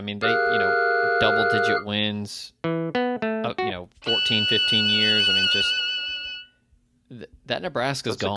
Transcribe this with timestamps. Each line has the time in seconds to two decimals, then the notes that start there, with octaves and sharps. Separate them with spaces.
0.22 G4 G#4 A#4 F5 F6 F#6
2.64 E3
2.95 B3
3.22 A3
3.58 F#4
4.06 F#6 E7